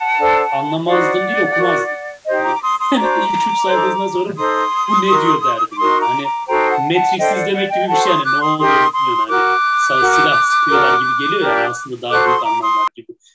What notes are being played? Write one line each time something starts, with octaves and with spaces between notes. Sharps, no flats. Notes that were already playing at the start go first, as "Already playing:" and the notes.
Already playing: F#5 A5
D4 A4 C5
D#4 F#4 C5 D5 F#5
F#4 A#4
D#4 G4 C5 D#5
A#5 D6
D6
C6 D#6
C6 D#6
D4 F#4 C5 A#5 D6
D#4 A4 C5
D#4 A4 C5 C6 D#6
D#4 F#4 A#4
D6
D#4 F#4 A#4 C6 D#6
A#5 D6
A#5 D6
D#4 F#4 A4 C5 G5 A#5
F#5 A5
F#5 A5
D4 A4 C5 D#5 G5
D5 F#5
D5 F#5
D#5 G5
F#4 A4 C5 F#5 A5
C6 D#6
D6 F#6
C6 D#6
D#4 G4 A#4 C6 D#6
C6 D#6
F#4 A#4 D6 F#6
F#4 A#4
D4 F#4 A#4
D4 G4 A#4
F#4 A4 C5 D6 F#6
C6 D#6
D#6
A#5 D6
C6 D#6